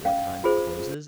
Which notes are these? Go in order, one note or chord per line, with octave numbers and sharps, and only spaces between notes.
C#4 F5
F4 G#4 C5